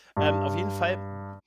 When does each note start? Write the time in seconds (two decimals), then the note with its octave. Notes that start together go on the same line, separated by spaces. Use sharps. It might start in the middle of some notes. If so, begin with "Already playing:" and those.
0.17 G2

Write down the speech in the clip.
Ähm, auf jeden Fall,